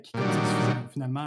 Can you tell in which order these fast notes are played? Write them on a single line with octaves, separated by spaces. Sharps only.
A#2 G3 D4 F#3 D#3